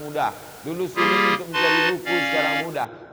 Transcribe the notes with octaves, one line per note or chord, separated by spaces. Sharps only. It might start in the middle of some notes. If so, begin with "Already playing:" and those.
G3 A#3 F4 G4 G#4
D#4 F#4 B4 A5 C6 A6
C#4 D5 F5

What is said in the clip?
mudah. Dulu sulit untuk mencari buku, sekarang mudah.